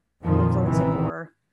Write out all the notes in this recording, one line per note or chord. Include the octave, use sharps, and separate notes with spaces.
F2 A#2 D#3 F3
A1 C3 D#3 E3